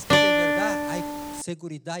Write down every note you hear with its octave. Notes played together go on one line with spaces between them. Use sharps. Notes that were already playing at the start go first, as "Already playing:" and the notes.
D4 D5